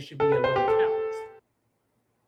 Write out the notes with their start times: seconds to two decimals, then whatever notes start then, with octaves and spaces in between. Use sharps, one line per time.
0.20 A4
0.32 B4
0.44 C5
0.56 G4
0.68 A4